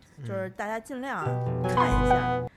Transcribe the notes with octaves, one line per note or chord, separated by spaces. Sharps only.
B2 G4
F1
F#3 G#5
B3 B5 C6
G1 B4
F#5